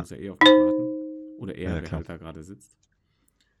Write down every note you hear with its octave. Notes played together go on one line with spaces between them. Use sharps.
D#4 C5